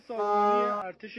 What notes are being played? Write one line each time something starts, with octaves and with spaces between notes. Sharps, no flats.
G#3 G#4